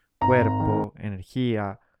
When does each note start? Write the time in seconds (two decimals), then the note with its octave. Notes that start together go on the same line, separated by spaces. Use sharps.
0.21 G#1 A#5
0.40 G#1
0.60 D#3